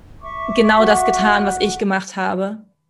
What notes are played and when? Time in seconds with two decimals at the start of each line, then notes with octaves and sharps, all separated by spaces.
0.22 E5 C#6 D6
0.78 F#4